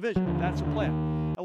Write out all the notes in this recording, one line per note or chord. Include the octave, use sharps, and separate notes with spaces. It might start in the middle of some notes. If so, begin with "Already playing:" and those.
F#3
D#2 D3 F3
D3
D3
D#3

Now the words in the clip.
the vision? That's a plan. And